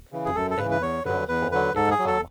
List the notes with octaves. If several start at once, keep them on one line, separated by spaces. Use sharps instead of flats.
C#3 E3
G#4
F#2 A4
A4
C#3 E3 B4
B4
E2 C#5
D3 F#3 B4
E2 B4
D3 F#3 B4
G#2 A4
G#4
F#3
A4